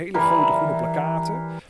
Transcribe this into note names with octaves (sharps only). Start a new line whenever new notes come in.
E3 G3 A#4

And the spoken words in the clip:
Hele grote groene plakaten.